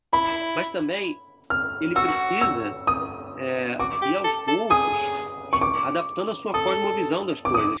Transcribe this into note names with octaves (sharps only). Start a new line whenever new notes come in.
E4 B5
F6
F#4 E6
E6
D#6
F#4 D6
G4
A4
A4
G#4 D#6
C#6
D6
A4 D#6
D6
D#6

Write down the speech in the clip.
Mas também ele precisa é, ir aos poucos adaptando a sua cosmovisão das coisas.